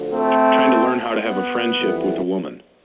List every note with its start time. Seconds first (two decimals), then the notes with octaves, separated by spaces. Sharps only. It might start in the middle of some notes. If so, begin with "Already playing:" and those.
Already playing: D2 D3 F3
0.12 A3 C4
1.23 B3
1.79 F2 E3 G3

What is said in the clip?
trying to learn how to have a friendship with a woman.